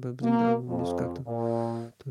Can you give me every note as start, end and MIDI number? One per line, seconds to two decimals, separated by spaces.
0.22 0.54 58
0.68 1.15 41
1.27 1.83 46